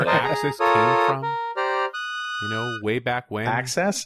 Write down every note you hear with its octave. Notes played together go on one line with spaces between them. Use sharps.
A#4 C5 D#5 A5
G#4 A#5
F4 A4 A#4 C#5 D#6
A#4
G4 C5 D5 A#5 F6
D#6 F#6